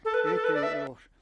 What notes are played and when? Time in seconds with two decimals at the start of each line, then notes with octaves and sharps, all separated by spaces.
0.05 A4
0.14 B4
0.24 A4
0.35 A4
0.44 B4
0.54 D5
0.63 E5